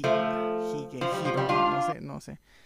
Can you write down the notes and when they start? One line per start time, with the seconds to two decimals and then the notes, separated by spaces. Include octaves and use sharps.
0.04 F3 A3
1.01 F3
1.12 G3
1.25 F3
1.37 G3
1.49 D4 F4